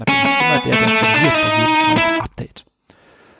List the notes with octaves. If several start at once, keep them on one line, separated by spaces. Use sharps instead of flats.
C#4
C#4
B3
A3
A3
A3
D4
E4
D#4
E4